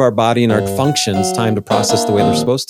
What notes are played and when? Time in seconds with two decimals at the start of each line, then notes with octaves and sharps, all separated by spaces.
0.50 G2
0.84 F#5
1.14 F#3 F5
1.70 G#3 C4 D#4 F4 A#4 B4
1.89 A#3 D4 E4
2.18 D#2 A#2 F3 C4